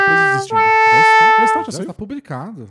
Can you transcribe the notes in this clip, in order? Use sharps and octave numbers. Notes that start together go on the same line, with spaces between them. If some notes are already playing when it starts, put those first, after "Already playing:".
Already playing: G4
A4